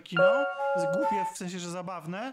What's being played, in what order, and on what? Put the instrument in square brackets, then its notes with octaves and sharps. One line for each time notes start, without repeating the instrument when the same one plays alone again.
[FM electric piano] C#5 F6 [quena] F#5
[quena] G#5
A5